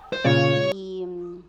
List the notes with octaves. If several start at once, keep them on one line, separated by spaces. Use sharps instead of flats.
C5
A#2 C#3 C#5